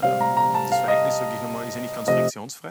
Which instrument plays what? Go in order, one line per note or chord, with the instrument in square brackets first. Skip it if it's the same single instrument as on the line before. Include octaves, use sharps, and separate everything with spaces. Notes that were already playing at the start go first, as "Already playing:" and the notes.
[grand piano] C3 G3 C4 F5
A#5
A#5
A5
F5
D#5
C3 F3 A3 D#5